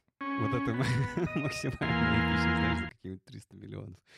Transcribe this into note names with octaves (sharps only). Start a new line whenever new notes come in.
C#4
B3
D#5
E2 A#3 F5 G#5 C6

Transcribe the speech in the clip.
Вот это максимальная эпичность, знаешь, за какие-нибудь 300 миллионов.